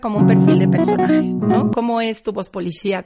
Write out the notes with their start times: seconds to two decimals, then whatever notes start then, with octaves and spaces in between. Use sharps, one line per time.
0.16 D#2 C#3 F#3
0.47 D#4
0.78 B1 B2 F#3 E4
0.88 G#4
0.99 F#4
1.09 D#4
1.40 B1 A2 G#3
1.50 F#4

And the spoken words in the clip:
como un perfil de personaje, ¿no? ¿Cómo es tu voz policía?